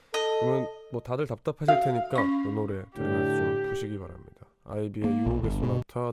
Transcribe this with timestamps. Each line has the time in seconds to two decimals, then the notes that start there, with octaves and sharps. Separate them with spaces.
0.14 A4 D#5
1.68 F#4 F5
2.16 C#4 C#6
2.96 A2 D3 G4
5.04 A#3
5.26 B1
5.43 G1
5.63 B2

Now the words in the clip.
그러면 뭐 다들 답답하실 테니까 이 노래 들으면서 좀 푸시기 바랍니다. 아이비의 유혹의 소나타